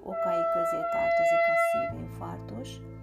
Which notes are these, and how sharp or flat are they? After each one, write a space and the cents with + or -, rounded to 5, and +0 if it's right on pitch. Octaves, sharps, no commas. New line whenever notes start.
E5 +15
E5 +40